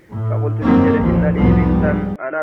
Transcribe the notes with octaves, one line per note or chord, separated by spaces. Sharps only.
A2
F1 G2 D#3 F#3 A#3 C4
A1 D#2 F3
C2 F2 A2 F3 F#3 B3
G#2 G3